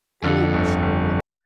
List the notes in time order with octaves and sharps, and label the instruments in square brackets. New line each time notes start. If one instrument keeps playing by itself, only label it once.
[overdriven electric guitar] F2 [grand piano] D3
[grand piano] G1
G1